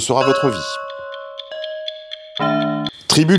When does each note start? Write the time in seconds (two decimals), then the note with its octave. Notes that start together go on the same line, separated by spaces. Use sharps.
0.21 C#5 D#5 C6 C#6 E6 F#6
1.52 D#5
2.39 D#3 A3 D4 E5